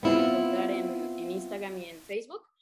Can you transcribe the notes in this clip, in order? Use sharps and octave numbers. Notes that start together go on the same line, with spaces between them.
B3 C4 E4 F4